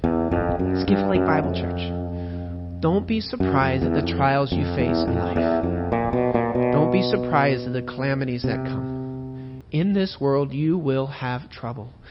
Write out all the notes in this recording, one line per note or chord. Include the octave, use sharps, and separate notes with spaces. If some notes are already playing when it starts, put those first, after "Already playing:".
E2
F2
F#2
G2
F#2
F2
F#2
F2
E2
F2
F2
E2
F2
E2
F2
A#2
B2
A#2
B2
C3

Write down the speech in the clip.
Skiff Lake Bible Church. Don't be surprised at the trials you face in life. Don't be surprised at the calamities that come. In this world, you will have trouble.